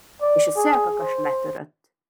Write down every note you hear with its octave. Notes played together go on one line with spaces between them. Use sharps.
D5
G#4
C5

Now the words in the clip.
És a szélkakas letörött.